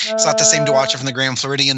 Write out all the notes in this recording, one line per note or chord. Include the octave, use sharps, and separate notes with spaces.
A3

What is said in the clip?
It's not the same to watch it from the Grand Floridian.